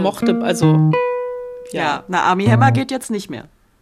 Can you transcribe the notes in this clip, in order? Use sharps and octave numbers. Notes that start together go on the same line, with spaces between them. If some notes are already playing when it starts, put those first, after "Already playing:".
A#3
D#3
B4
A#2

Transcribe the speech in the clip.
mochte, also. Ja. Ja. na, Army Hammer geht jetzt nicht mehr.